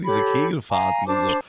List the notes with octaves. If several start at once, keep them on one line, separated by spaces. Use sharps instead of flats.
G4 A4 C#5 B5
F5 G#5 A#5
D4 C5 A5 D6